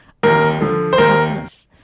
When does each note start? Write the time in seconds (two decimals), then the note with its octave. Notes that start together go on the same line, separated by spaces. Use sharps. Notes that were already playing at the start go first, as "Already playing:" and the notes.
0.23 D#2 A#4
0.60 D3 F3
0.93 C5
0.98 D#2 A#4